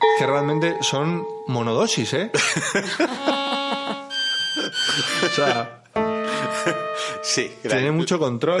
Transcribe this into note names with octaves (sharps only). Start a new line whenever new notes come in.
A4 G#5 A#5
C#4
G6
F#6 G6
D5
A3 D#5